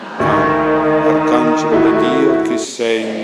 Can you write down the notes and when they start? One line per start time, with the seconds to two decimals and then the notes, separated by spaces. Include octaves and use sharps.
0.20 D2 D#3 C#6
1.72 A3 E4 F#4